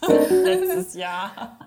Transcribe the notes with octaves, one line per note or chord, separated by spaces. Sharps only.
A3 A#3 C4 D4 D#4 A#4
F#4